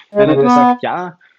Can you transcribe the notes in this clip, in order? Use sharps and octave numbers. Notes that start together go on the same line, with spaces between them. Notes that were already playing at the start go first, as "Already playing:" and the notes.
G#3
D#3
C#3
B3